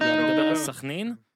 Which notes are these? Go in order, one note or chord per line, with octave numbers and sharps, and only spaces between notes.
D#4